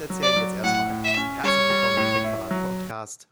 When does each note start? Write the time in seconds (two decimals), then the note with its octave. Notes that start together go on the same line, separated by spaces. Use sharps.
0.10 F#3
0.23 D5
0.36 F#3
0.64 A2 F#5
0.90 A2
1.04 E5
1.17 C#4
1.44 G3 C#5
1.70 G3
1.97 A2
2.24 E4
2.51 F#3